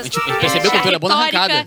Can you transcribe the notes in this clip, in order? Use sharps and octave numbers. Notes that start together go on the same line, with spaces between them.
A#4 D6 E6
G4 A4
D5 F5 C6
B4 F#5 E6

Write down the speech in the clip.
A gente- a percebeu que o Arthur era bom na arrancada.